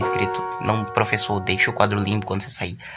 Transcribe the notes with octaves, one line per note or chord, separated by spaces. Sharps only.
F#4 A#4 C#5 F#5